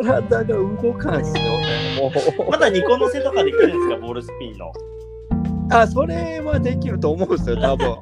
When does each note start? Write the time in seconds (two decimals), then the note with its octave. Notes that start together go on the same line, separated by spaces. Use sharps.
0.09 A2 C3 F#3 G3
0.29 F#1 A2 D#3
0.98 A1 B2 D#3
1.37 G#5
1.63 C4 G#4
2.71 C#5
3.00 B4
3.14 C5
3.31 G4
3.51 A#4
3.71 F4
5.31 E2 E3 G3 A#3
6.53 F#2 D3 F3 A#3
7.38 G#1 F3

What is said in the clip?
体が動かんっすよね、もう。まだ2個乗せとかできるんですか、ボールスピンの。あ、それはできると思うんですよ、多分。